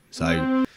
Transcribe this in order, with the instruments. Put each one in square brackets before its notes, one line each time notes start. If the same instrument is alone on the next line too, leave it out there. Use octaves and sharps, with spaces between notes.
[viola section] C4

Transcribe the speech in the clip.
So